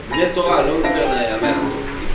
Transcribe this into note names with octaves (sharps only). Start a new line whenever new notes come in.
G#5 B5 A#6 D#7 F7
D#2 G4 C5
C#3 D4 E4 F5 A#6 D7
G5
C#3 D4 F4
C#2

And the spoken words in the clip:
בני תורה, לא מדבר על מארצות.